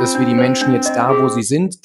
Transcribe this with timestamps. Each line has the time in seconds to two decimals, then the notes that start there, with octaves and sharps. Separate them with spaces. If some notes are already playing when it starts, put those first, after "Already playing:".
Already playing: C4 F4
0.15 D4
0.38 C5
0.62 D4
0.86 D#5
1.09 G#4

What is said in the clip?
dass wir die Menschen jetzt da, wo sie sind,